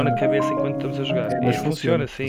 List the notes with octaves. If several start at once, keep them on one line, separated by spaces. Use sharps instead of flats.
G#3 F5
D#4 D#5
C#3 C6
C#3 C#5
C#3
C#3
F3 D#5
C#3 F5
G#3 F#5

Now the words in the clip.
um nó na cabeça enquanto estamos a jogar. É, mas é, funciona, funciona, sim.